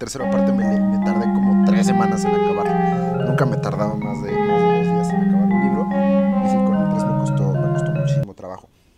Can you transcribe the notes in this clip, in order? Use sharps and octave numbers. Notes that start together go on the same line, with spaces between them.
G3 C#4
G3 D#4
G#3 F4
G3
G3 F4
F3
G4
G#4
F3 G4
C3
G#4
C#3
D#3
G#3
A#3
G#3 G#4
F3
F3
G3 G4
G#3 F4
G3 C#4
G#3
C4
G3
D#3 D#4
C#3
C#3
D#3 F4
D#3
C#3